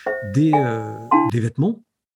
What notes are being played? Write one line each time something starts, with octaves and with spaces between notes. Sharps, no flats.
C5 E5
D5 E5 G#5
D4 E4 F5 A5 C6